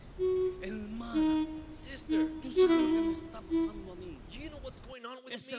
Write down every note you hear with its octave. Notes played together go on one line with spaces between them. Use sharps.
F#4
D#4
D#4
F#4
E4
D#4
E4
E4